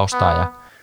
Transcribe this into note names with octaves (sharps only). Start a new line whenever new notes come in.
B3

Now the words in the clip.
ostaa. Ja,